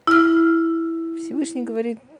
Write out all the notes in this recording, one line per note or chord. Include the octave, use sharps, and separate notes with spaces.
E4 F6